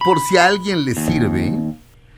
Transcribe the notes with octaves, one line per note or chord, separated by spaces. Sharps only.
B5
D#2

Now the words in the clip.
por si a alguien le sirve,